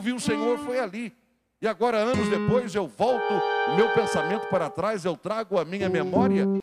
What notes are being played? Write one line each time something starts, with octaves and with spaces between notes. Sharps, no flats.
D4
G#3
G#4 A#4 D5 G5
F#3
G3